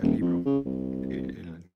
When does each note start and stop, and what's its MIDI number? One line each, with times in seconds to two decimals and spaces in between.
0.02 0.15 27
0.21 0.39 41
0.45 0.58 49
0.65 1.32 36